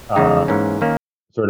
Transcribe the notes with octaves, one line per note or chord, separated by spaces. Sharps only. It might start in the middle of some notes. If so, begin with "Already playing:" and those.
E2 C#3 G#3 D#4
G#2 E3 A#3 C#4
D#3 A#3 C#4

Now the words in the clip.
uh, sort